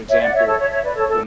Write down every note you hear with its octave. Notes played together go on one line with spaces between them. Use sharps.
C#5 E5
D5 F#5
C#5 E5
A4 C#5
C#5 E5
C#5 E5
B4 D5
A4 C#5
A4